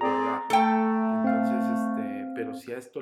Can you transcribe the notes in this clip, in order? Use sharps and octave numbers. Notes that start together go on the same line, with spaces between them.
C4 G#4 D5 A#5
A3 A4 G5
C4 F5